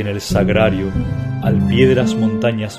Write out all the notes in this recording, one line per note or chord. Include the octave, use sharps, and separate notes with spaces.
E1 F#2 F#3
D#1 A#1 D#2 B3
G#2 C3
F2 C#3 G3
A3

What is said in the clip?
en el sagrario, al pie de las montañas